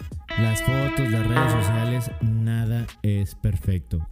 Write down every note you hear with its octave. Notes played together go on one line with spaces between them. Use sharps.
E4
D#3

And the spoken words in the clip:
Las fotos, las redes sociales, nada es perfecto.